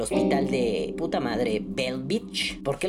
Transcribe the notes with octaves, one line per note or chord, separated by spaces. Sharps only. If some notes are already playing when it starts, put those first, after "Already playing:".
F#3 G3 C4 D4 D#4 G4